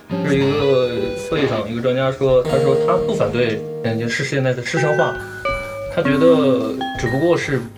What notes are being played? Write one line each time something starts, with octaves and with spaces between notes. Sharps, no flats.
F3 G3 C#4 D4
G#2 A#5
G#4 A#4 B4
G3 G4
C3 F4 A4 C#5 D#5
D#3 A#3
F#4
F#6
C#5
C4
G5
A#6